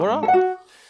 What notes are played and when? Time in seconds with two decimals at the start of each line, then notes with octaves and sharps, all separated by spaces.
0.23 A4
0.28 F#5
0.33 F#4